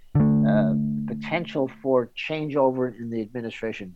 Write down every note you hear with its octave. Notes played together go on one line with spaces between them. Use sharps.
D3 A3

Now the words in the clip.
uh, potential for changeover in the administration.